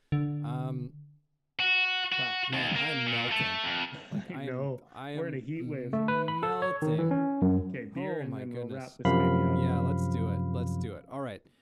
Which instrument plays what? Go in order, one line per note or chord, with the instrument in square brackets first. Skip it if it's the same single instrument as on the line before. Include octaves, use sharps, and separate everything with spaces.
[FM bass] D3
[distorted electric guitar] F#4
F#4
D#2
A#3
A#2
A3
F2
[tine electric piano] A3
B4
B5
A4
C#5
D#3
E3
C#4
F#2
F#2 C3 F3 F5 B5